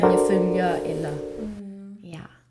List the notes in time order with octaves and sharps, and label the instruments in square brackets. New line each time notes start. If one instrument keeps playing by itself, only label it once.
[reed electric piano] D4 F#4 A4 A#4 C5 D5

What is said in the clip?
Dem jeg følger, eller ja.